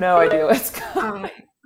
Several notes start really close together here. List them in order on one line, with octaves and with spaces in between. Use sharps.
G#4 A4 B4 D#5